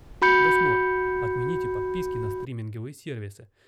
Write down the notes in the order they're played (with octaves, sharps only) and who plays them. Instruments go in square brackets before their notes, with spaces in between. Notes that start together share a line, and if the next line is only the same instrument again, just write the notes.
[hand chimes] F#4 B5 G6 C#7